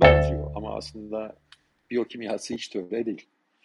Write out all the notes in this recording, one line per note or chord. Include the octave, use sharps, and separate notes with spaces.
D2 A4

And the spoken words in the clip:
Benziyor. Ama aslında biyokimyası hiç de öyle değil.